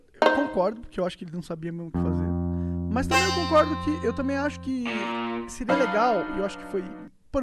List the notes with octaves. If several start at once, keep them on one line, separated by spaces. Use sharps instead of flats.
D#4 C5
F2
C4 C5
A#2
F#3 D4 D#4 B4 F5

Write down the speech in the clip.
Concordo, porque eu acho que ele não sabia mesmo o que fazer. Mas também eu concordo que. Eu também acho que seria legal, e eu acho que foi.